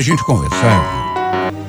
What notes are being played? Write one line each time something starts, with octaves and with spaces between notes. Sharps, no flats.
C6
F#2
B5
F#4
F#2